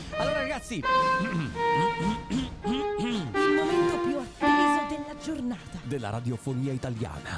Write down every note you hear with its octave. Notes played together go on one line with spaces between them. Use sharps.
D#5
C5
A#4
G#4
G4
F4
D4